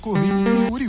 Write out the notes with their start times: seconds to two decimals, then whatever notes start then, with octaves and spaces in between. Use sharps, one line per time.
0.15 G3
0.31 G3
0.46 A#3